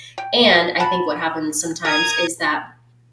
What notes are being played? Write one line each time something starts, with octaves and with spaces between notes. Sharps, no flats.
G5
F#5 A5 B5
A#4 A#5 D#6 G#6